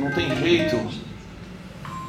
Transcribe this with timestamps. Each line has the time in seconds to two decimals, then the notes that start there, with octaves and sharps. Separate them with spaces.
0.12 G#4
0.30 D#4
0.36 F4
0.59 D#4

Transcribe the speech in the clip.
não tem jeito.